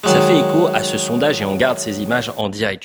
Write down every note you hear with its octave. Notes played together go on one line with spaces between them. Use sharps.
D#3 F#3 G#3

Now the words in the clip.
Ça fait écho à ce sondage et on garde ces images en direct.